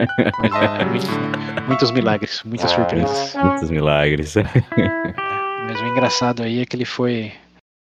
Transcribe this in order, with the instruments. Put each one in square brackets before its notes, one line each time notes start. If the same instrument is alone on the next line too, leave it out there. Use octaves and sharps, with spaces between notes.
[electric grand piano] G5 F#6
B5
D#5 E5 A5 C6 E6
C#3 F#3 G3
A2 D3
E5 F5 C#6 E6
[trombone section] F2
C#3
C#4
[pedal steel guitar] E4
G4
B4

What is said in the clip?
Pois é, né? Muito, muitos milagres, muitas surpresas. Muitos milagres. É, mas o engraçado aí é que ele foi